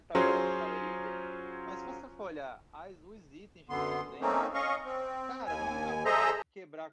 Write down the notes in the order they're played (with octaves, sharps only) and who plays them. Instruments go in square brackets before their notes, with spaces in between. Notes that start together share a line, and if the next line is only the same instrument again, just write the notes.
[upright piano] F#3 C#4 F4 G#4 C5
[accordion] F#2 D3 B3 C6
A3 A#3 C4 C#4 D#4
C#4 D#5 F5 C#6
C4
D#2 G#5
G#4 A4 C5 D#5 E5 A#5